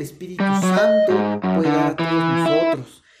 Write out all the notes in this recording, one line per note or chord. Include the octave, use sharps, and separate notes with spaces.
G3
F#3
D#5
G#2
F#2
D3
E3
E4